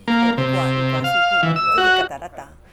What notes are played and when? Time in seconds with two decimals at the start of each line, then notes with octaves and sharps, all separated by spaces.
0.08 A#3
0.38 C3
1.04 F5
1.43 E3
1.56 E6
1.78 F#4